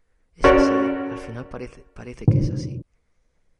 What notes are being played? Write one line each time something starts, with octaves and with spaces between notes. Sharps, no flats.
C#4 F#4 A4 A#4 D5